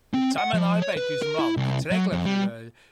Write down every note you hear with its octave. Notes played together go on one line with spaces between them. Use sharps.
C4
F#5
F3
C#5
B4
A#4
E4
C2
F#3
F2
G3